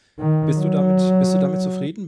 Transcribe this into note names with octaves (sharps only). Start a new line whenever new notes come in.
D#3
F#3